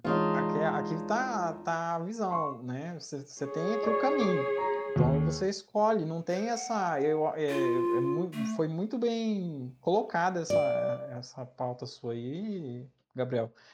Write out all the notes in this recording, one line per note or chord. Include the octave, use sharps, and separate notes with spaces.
E2 G#3 D4 D#4 F4 C#5
F5 C6 C#6
G#4 C#5
D5 C#6
D6
A#5
D#2
C5
F#5
F4
A3
D5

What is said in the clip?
aqui, aqui tá, tá a visão, né, você tem aqui o caminho, então você escolhe, não tem essa. Eu, é, é, foi muito bem colocada essa, essa pauta sua aí, Gabriel,